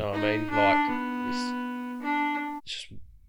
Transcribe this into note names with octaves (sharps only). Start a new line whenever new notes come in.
D#4
D4
B3
D4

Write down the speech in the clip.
know what I mean? Like it's just